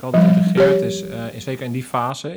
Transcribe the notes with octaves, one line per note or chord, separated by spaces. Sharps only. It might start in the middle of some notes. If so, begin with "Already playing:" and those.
F3 G3
G4 C#5